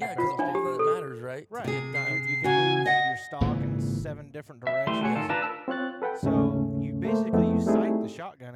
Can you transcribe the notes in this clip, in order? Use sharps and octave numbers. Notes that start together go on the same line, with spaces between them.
F#5
F4
D4
G4
A4
C3 G#4
C7
C7
C#3 F#4 G#5
D#5 F#5 A#6
G#1 A#2 C#3 E3
E5
E3 G3 A3 C6
A3 F#4 G#4 C#5
D#3 F4 A4
D4 F4 B4 A5 A#5
A#4 B4 A5 E6
C4 F4 C#5 F#6 A6
A4 B4 F#5 G5
D#2 G#2 C#3 A3 C#4
A3 A#3 C5
F2 G#3 A3 B3 C4 E4
G3 A3 C4 D#4 E4 G#4